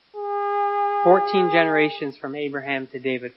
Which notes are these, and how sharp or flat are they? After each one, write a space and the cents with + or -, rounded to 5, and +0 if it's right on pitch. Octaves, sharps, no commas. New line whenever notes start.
G#4 -35